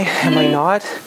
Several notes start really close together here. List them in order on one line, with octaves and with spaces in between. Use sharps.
C4 E4 D#5 D5 F#4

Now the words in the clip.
Am I not?